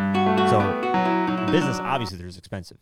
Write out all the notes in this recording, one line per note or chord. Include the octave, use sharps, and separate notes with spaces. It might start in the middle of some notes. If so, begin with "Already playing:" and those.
Already playing: G2
F#4
A3
F#4
B3 G4
F#4
F#3
E4
F#3 D#4
E4
D#4
F#3 D4